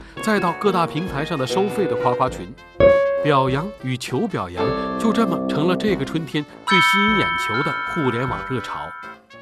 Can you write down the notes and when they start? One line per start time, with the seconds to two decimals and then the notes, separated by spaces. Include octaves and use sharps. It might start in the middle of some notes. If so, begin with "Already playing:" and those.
0.17 C#5
0.37 F#4
0.65 A#3
0.97 G#5
1.19 D#5
1.49 B2
1.70 D4
2.00 A#4
2.80 C#5
4.57 C2 A4 C#5 D5
6.67 B5 E6 G6 A6 C#7 G7
7.54 F6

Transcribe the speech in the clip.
再到各大平台上的收费的夸夸群。表扬与求表扬，就这么成了这个春天最吸引眼球的互联网热潮。